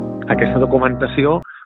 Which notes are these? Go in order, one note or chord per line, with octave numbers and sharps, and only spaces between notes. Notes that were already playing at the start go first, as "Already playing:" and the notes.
Already playing: A#2 G3 C4 D#4
C2 B2 G3